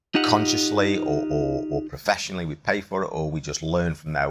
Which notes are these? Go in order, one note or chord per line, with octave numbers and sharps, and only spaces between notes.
D#4 F4 G4 D#5 F#5